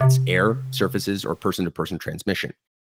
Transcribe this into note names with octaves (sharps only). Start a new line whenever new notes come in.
C3